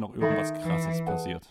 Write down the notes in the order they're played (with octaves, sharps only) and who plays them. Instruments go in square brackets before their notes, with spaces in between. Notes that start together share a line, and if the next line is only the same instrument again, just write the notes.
[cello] D#3 [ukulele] A4 E5 B5
[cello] E3
[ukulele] G#4 B4 F#5 A5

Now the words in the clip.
noch irgendwas Krasses passiert.